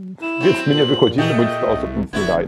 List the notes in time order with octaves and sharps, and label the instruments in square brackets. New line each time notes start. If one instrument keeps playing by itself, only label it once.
[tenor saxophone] E4 [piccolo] E7
[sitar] F#3 C4
[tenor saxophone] A#2 [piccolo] F#7
[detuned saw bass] A#2 [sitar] A3 F#4 G#4 [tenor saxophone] D#5 [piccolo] G5
[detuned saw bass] C2
[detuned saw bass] D1 [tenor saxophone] D3 [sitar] B3 E4 F#4 [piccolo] G#6